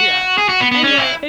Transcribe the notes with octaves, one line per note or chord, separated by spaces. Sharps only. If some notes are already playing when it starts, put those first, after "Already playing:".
Already playing: F#4
G#4
F#4
B3
B3
C#4
E4